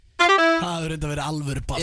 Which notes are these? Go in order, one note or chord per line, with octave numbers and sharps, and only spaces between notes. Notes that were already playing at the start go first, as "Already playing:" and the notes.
F4
G4
E4